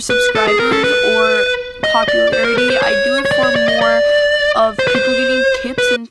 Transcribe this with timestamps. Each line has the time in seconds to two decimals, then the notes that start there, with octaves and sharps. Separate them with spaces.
0.10 B4
0.35 A4
0.47 G#4
0.60 A#4
0.72 A4
0.84 B4
1.84 D#5
2.08 D5
2.33 C5
2.44 A#4
2.58 B4
2.70 C5
2.82 C#5
3.25 C#5
3.31 D5
3.43 C#5
3.56 D5
3.68 D#5
3.81 D5
4.79 C5
4.87 B4
4.95 C5
5.78 B4